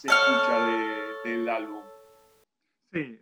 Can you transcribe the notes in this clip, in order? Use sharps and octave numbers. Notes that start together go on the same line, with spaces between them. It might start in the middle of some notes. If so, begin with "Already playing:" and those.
A4 C#5 F6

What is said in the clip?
se escucha del álbum. Sí,